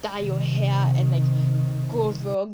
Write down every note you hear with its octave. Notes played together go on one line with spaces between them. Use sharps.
C3 D#3